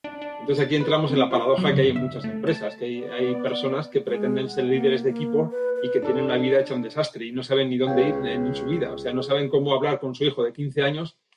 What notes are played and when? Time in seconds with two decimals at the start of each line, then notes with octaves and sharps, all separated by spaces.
0.04 D4
0.22 D4
0.57 A6
0.80 B4
1.10 C4
1.31 F4
1.58 F#3
1.71 C#3
1.84 G2
1.96 E5
2.24 A3
2.47 A5
2.91 B3 D5
4.06 G#3
4.48 F#5
4.71 A#3
5.07 A#3
5.51 B4
5.76 B4
6.02 D4 A4 D5
7.87 C#2 G#4 B4 C#5 F5 G5 C#6 E6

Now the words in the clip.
Entonces aquí entramos en la paradoja que hay en muchas empresas, que hay, personas que pretenden ser líderes de equipo y que tienen una vida hecha un desastre y no saben ni dónde ir en su vida. O sea, no saben cómo hablar con su hijo de 15 años